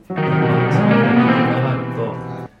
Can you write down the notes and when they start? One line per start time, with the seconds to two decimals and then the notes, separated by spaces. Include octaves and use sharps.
0.10 F#3
0.18 D#3
0.26 C3
0.42 B2 D#3
0.54 C3 D#3
0.66 D3
0.75 B2 G#3
0.86 C#3
0.91 C3 A#3
1.04 B2 A#3
1.16 B3
1.25 E3 C4